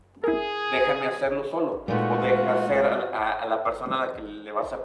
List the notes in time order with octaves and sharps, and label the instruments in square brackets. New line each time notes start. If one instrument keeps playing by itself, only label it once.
[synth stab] E4 A#4 [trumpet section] G#4
[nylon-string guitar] A#2 D#4 B4 [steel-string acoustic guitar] G#3 A3 [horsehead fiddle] F4 F#4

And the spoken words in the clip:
déjame hacerlo solo o deja hacer a, la persona a la que le vas a